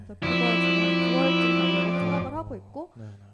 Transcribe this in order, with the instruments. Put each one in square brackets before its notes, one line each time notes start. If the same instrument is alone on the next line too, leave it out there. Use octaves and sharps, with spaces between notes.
[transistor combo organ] F2 D5 [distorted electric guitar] E4